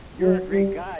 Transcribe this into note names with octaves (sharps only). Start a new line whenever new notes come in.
F#3
G3